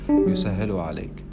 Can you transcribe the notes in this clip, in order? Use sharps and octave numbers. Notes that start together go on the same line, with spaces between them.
D4
G4
F#3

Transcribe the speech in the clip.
يسهله عليك.